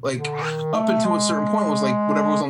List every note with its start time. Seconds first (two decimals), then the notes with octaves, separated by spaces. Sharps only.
0.12 D3
0.43 D#3
0.74 A3
1.05 G#3